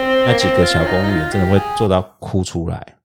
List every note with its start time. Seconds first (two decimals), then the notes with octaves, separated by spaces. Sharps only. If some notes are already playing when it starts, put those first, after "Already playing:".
Already playing: C4
0.28 A#3
0.40 C4
0.62 F4
0.80 C#4
0.86 D#4
1.03 D#4
1.09 F4
1.32 G4
1.55 G#4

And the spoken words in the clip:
那几个小公务员真的会做到哭出来。